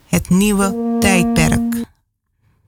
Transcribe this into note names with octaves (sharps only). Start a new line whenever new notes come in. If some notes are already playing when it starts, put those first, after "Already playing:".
A#3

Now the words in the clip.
het nieuwe tijdperk.